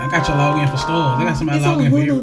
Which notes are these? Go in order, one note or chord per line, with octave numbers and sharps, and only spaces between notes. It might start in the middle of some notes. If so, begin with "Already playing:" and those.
Already playing: C5
G3 C4 F4
A3 D#4 A#4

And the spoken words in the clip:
I got your login for stores. I got somebody It's on login for you.